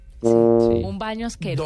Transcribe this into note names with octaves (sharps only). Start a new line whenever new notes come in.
A#2